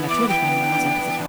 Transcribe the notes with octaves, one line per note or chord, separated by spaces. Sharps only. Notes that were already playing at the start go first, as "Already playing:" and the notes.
Already playing: E3 B3 E4
D6
E3 B3 D4 G5